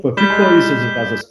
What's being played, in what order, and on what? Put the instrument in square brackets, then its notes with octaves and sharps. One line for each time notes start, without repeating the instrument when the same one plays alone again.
[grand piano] G3 [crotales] G6 B6 E7 G7
[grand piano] G#3
G3